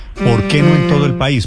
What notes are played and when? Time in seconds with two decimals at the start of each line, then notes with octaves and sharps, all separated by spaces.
0.17 G3
0.59 F3